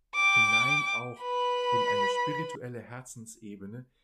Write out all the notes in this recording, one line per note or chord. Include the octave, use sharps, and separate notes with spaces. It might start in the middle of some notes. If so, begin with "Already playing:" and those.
G5 D6
B4 B5